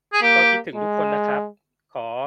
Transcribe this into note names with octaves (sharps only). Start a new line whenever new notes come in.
G#4
A#3 G4
G#3